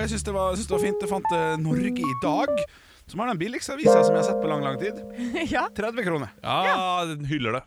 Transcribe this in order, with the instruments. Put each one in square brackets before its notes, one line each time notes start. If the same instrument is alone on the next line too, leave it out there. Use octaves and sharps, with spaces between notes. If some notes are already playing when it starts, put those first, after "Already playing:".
[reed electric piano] D2
G#4
A5
B3
C#6
D4
D5
[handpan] G#3 A#4 C5 D5 F5